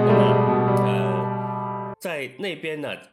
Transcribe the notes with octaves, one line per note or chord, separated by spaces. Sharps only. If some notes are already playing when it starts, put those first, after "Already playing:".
Already playing: B2 G#3
G3 A3
G3
B2
G3